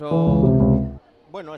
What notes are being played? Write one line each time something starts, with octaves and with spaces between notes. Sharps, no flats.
E3
C#2
C3
C#2